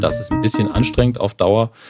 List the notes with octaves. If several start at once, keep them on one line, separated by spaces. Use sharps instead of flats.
A#2 D5
C3 D#4
D#4
A2 D#4
A#2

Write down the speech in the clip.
Das ist ein bisschen anstrengend auf Dauer.